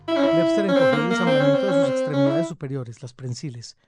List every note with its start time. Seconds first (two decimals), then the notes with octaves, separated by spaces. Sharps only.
0.08 E4
0.16 C#4
0.23 E4
0.68 C#4
0.76 C4
0.92 A#3
1.10 A#3
1.27 C4
1.40 C#4
1.54 C4
1.68 C#4
1.83 C4
2.13 C#4
2.26 E4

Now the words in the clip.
Plebster encogió el ensamblamiento de sus extremidades superiores, las prensiles.